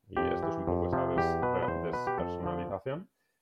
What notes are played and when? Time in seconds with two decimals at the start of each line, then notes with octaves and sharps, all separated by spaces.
0.17 F2 G4
0.43 E3
0.67 F2
0.93 C3 F3
1.17 E2 G4
1.42 B2 B4
1.63 B4
1.68 E2 C5
1.93 B2 B4
2.07 G4
2.18 F2 A4
2.43 D3 F3